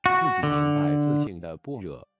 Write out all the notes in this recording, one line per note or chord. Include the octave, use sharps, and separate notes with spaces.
F#4
D3